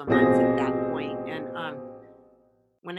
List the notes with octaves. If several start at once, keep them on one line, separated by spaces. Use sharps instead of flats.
A1 B2 F3 C4 G#4 A#6